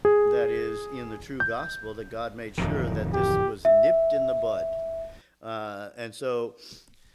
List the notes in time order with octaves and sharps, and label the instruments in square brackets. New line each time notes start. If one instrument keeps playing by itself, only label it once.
[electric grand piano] G#4
G6
[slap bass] D1 F2 D#3
[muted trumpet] G4
[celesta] E5